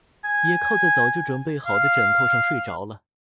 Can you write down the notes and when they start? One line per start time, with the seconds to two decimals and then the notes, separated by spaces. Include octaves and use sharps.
0.24 G#5
1.67 F5